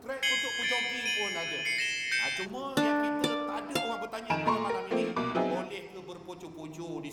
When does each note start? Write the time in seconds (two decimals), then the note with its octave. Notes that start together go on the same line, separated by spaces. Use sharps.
0.23 G#6 C7 C#7 D#7 F#7 G7
0.62 G#6 A6 D7
1.04 D7 D#7 F#7
1.65 C7 C#7 D#7
1.78 A#6 E7 G7
2.12 G6 A#6 C#7 D7 E7
2.77 D4
3.24 D5
3.75 F5
4.30 F2 D#3 G#5 A#5 D7 E7
4.46 A#2 A3 A#5 C6 C#6
4.70 A#4
4.90 F3 A3 A#3 C4
5.16 C2 B2 A#3 D6
5.35 F#3 B3 C4 D#4 G#4 E5